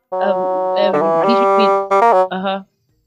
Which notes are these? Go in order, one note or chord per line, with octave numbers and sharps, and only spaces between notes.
F#3
D3
E3
G3
G3
A#3
F#3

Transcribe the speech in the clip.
Um, like um, kind- please repeat. Uh huh.